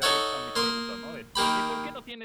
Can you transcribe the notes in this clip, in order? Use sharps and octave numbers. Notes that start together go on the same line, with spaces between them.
D#4 A4 C#5 E5 F#5
A#3 C6 D#6
D#3 A#3 G4 B5